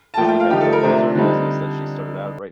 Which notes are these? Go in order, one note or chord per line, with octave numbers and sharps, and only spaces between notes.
A5
A#2 F3 A3 G5
G5
F5
D3 F3 A3 D#4 G4
A4
A#4
C3 F3 A3 D4 C5
D3 G3 C4 D#4